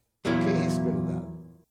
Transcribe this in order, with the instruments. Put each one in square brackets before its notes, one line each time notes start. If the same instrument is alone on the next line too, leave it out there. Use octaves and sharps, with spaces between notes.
[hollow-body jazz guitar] E2 A#2 F#3 A#3 E4